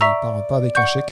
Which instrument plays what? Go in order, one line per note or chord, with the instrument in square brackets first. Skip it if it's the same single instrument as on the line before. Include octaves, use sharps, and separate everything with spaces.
[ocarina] D5 [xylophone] E5 A#5 C#6 E6
[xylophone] F#5 C#6 G6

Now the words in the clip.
hein. Il part pas avec un chèque.